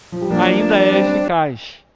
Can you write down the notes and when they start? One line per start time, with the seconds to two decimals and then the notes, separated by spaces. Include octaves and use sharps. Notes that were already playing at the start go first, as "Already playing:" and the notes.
0.12 F3
0.21 G3
0.30 F3 A#3 D4
0.60 D4
0.91 G3 C4
1.06 G3 C4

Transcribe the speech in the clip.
ainda é eficaz.